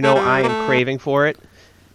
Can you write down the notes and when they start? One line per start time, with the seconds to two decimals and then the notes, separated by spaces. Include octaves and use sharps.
0.03 A3
0.15 G3
0.43 A#3
0.48 A3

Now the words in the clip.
know I am craving for it,